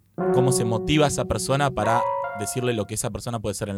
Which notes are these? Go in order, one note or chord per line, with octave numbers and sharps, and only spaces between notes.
F3 F#3 F4 F#4
C5 C#5 A#5 B5
F5